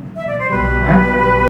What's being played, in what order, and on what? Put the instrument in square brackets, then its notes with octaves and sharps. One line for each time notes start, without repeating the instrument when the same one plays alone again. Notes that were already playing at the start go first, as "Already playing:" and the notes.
[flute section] E5
D5
C5
[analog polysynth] B1 B2 G3 [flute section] B4